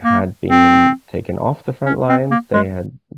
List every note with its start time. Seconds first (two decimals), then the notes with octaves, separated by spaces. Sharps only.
0.04 A#3
0.50 C4
1.86 C#4
2.09 C4
2.31 A#3
2.54 G#3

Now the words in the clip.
had been taken off the front lines. They had